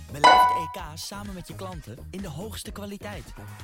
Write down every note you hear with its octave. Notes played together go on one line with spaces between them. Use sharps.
F#5 B5